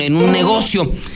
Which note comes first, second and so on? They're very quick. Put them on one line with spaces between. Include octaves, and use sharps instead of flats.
A#4 A#3 C4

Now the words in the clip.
en un negocio.